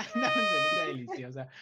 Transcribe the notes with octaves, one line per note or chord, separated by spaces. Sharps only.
D#5